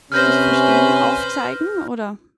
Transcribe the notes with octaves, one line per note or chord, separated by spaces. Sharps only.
C3 C#4 B4 C5 F6 G6 A#6